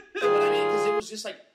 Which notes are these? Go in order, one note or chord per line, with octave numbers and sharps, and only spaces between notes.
G#2 D#3 G3 F4 G#4